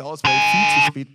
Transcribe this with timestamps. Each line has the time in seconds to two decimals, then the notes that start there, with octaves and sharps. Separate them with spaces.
0.25 D3 G#5